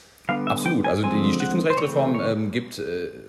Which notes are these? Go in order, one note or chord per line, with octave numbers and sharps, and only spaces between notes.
D3 G3 B3 F5
E5
G5
G#5
D3 F3 G#3 C4 G#5
F#5
C5
C#3 E3 A3 C4 C#5
C#5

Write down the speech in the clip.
Absolut. Also die, die Stiftungsrechtsreform ähm, gibt äh,